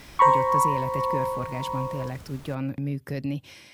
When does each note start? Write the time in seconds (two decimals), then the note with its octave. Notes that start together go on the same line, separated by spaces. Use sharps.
0.19 C5 A#5 B5 C#6